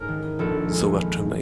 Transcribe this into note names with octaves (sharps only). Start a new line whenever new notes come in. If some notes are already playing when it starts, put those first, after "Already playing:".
Already playing: G#2 A#4
D#3
A#1 A4
G#3
A#1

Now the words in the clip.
zobaczymy,